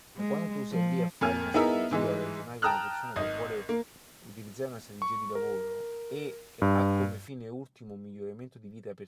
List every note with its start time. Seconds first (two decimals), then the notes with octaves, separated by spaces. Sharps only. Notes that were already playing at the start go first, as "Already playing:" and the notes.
0.17 G#3
0.71 F3
1.21 F2 A#3 G#5 F6
1.54 B3 D#4 E4 G#4 A#4 E5
1.91 G#2 E3 G#3
2.62 G5 A5 A#5 D#6 F6 F#6
3.16 G#1 D#5
3.69 A#3
5.02 C#6
5.35 A#4
6.62 G2